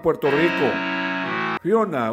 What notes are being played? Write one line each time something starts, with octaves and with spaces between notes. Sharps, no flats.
C3 F#3 C#4 E4 C5 D#5
E4
A2 E3 A3 F#4